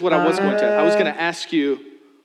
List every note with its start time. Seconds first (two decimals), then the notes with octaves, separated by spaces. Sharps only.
0.11 F3
0.25 F#3
0.37 G3
0.50 G#3